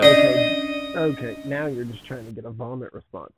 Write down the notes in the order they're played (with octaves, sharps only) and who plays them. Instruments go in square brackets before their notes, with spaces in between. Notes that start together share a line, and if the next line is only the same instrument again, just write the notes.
[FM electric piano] C#4 D4 [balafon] D5 [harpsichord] D#5 D#6